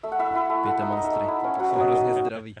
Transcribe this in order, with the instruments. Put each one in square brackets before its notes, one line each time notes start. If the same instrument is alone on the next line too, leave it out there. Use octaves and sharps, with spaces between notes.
[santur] A3 E5
F#5
E4 E5
E4
A3
A3 F#5
D#4 E5
D#4 D#5
E5
A3
E4
C#4
F#3 F#5
E5
F#3 D#5
D#4
B3